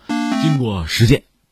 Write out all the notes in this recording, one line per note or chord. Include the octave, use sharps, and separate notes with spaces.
A#3 D4
A3 C4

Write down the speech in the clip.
经过实践、